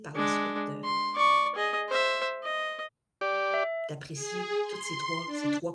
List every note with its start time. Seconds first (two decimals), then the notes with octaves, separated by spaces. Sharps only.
0.15 G#3 D4
0.84 C6
1.15 D5 C#6
1.55 G#4 D#5
1.89 C5 E5
2.43 D#5
3.21 G4 D5
3.54 E5
4.14 G#4
4.62 C6
5.25 D4